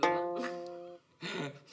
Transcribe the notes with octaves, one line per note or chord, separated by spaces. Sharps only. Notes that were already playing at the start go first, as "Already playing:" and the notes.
F3